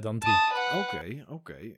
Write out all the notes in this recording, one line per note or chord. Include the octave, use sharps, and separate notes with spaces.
A5 D#6
B4 F#5